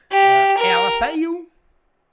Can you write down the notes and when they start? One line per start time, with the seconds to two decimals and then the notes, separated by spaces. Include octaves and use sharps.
0.12 G4
0.57 A#4